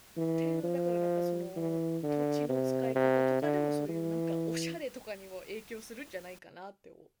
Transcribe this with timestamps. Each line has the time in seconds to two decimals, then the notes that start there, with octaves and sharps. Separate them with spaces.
0.17 E3
0.63 F3
1.56 E3
2.03 D3
2.49 C3
2.95 C3
3.42 D3
3.88 E3